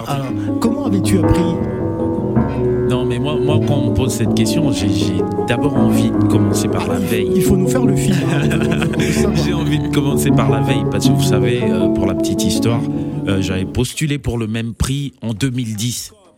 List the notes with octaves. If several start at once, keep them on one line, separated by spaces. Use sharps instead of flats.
C#4
G#2
C#4
C#4
G#2
G#2
E2
E1
E1
E2
E2
E1
C#2
B2
B2
B2
B2
B2
A2
D4
G#3
G#3
A1
D4
C#4
G#2
G#3
G#4
G#4
C#4
A1
C#4
G#2
G#3
G#3
G#3
B3
F#3
F#3
C#3
B3
C#3
C#3
E3
D2
D2
E1
D2
D2
D3
D3
D3
D3
D2
C#3
G#4
C#4
G#4
C#3
F#3
B4
A3
E4
E4
E4
A3
C#4
D3
E2
D3
C#4
G#3